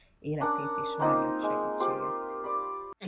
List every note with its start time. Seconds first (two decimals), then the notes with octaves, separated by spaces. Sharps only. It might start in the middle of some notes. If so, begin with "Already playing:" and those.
0.40 C#4 D4 A#4 F#5
1.00 A#3 C4 D#4 F4
1.43 G#3
1.80 C4 F4 G4
2.44 D5 B5